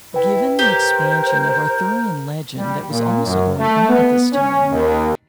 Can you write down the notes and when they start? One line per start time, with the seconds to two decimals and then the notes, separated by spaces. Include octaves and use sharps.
0.14 E4 B4 G5
0.59 G4 A#4 C5
2.58 G3
2.90 A#2
3.24 F#2
3.58 A3
3.89 B3
4.32 C#4
4.71 D#2